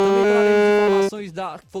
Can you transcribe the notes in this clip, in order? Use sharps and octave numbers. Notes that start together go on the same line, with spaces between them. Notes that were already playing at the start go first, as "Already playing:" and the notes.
Already playing: G3
G#3
G3